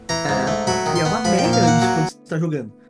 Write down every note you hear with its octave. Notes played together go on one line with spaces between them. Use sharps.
E3 A#5
G#2
A3
F#3 B5
D#3
C6
B3
F3 B5
G5
A#2
F5
A#3 F#5
F#3